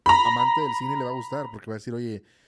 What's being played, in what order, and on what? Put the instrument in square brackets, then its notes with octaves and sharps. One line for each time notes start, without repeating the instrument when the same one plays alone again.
[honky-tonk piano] A#5 B5